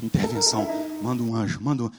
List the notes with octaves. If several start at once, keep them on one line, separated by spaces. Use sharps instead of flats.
A4
A#4
A4
E4
D#4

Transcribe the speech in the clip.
Intervenção, manda um anjo, manda um...